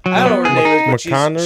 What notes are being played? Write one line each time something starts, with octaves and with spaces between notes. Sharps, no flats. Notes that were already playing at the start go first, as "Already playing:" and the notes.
F#3
B3
G#4
D#4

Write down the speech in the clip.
I don't know what her Mc- name is, but she's, McConnery?